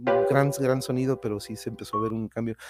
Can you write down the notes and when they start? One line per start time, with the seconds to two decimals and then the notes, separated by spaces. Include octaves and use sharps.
0.07 F4 G4 B4 C#5
1.93 C#6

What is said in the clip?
Gran, gran sonido, pero sí se empezó a ver un cambio.